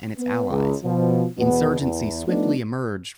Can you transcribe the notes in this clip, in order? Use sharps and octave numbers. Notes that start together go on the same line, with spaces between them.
B3
C#2
B2 F3
E2 B2 B3
E2
F3 A3 B3 D4 D#4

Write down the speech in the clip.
and its allies. Insurgency swiftly emerged